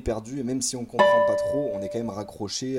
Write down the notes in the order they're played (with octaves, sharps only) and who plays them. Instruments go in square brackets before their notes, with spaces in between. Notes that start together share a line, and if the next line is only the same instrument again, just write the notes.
[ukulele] D5 B5